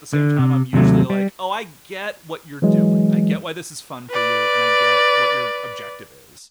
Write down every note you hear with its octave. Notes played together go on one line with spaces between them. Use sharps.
D3
C3
D#2 C3 D#3 F#3 A3
G3
E3 F#3 G#3
B4 D5